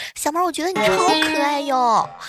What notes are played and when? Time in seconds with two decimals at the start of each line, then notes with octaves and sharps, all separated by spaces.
0.76 G#3
0.86 F#3
0.97 A4
1.08 D#4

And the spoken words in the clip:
小妹儿，我觉得你超可爱哟。